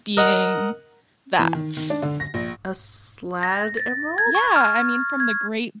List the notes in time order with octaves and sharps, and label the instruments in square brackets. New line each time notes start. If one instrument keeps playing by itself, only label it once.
[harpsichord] A#4 D#5 F#5
[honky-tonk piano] E3
D#3
D#3
D4
D3
A#6
A#1
[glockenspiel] A#6
A6
G#6
C#6
F6
G#6